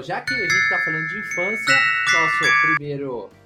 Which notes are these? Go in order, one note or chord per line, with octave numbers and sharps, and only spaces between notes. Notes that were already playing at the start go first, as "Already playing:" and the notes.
F#6 A6 C#7
E6 G#6 A6 C7
C#7
E6 F#6 A#6 B6 E7 F7
D6 F#6 A6 B6 C7
D6 G#6 C#7 D7